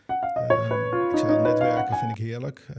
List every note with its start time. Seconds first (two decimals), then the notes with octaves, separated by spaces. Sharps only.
0.09 F#5
0.23 F5
0.36 D#5
0.50 C#5
0.71 B4
0.93 F4
1.14 D#4
1.29 D#4
1.45 B4
1.61 F5
1.76 F#5
1.92 G#5